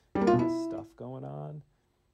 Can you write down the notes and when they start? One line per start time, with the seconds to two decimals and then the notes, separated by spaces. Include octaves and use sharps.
0.15 G3
0.21 A#3
0.27 F4
0.33 B2
0.39 E4